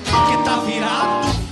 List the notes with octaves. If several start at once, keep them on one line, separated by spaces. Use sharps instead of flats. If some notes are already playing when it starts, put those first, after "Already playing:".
D#3 A#3 D4 A#5 D6
A#2 G3 D4 G#5 C6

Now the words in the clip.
que tá virado,